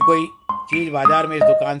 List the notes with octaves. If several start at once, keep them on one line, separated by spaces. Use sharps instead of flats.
C#6
C6
D7
D#6
D#5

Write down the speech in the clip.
कोई चीज़ बाज़ार में इस दुकान